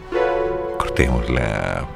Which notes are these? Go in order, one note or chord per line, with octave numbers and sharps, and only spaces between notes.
F4 F#4 A4 B4 C#5